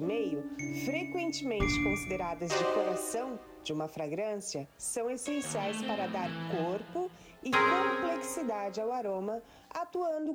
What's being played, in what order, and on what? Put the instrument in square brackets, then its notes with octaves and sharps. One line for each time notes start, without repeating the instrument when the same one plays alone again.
[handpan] C#4 D4 D5
[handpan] C#3 D4 E4 [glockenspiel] C#7
[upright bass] D3 [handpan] F#3 [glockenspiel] D6 C7 D7
[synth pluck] D#4 F#4 G4 C5 D5 D#5
[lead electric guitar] C#5
D#2
A3
C4
A2
E3
F3
[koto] C4 C#4 G#4 A#4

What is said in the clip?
meio, frequentemente consideradas de coração de uma fragrância, são essenciais para dar corpo e complexidade ao aroma, atuando